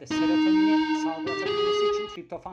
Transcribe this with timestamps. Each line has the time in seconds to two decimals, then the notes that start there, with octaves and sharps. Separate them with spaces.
0.11 D#4
1.27 G4
1.46 G#4